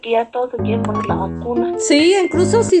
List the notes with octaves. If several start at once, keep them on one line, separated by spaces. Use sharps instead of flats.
G#1
C#6
E2
F4
A4
C7
G#1